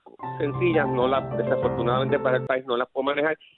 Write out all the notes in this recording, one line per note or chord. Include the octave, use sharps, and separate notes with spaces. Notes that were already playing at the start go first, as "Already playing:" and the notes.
C6
C3 A5
C2
D6
C2 C6
A3 G5
C3 A5
C2 G5
C2 E5
A3 D5
C3 C5
C2
C2
A3
C3 A4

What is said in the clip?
sencillas, no la, desafortunadamente para el país no las puedo manejar.